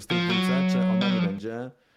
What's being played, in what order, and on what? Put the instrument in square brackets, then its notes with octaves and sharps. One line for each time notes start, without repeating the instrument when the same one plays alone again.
[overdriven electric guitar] F3
F#3
G3
F#3
F3